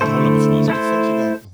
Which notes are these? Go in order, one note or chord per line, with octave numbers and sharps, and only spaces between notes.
D3 A3 E4 A4 C5
A3 E4 A4 C5